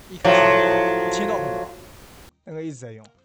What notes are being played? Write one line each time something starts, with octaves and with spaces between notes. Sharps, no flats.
A2 F3 F#3